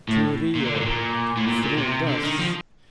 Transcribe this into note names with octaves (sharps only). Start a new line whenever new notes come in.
A2
A#2
D3
A#2
A2
A#2
A2
A#2
A#2
C3
D3
D#3
F3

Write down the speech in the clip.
teorier frodas